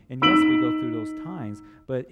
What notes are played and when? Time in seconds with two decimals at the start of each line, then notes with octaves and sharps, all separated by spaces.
0.22 D#4 E6 B6 D7 F#7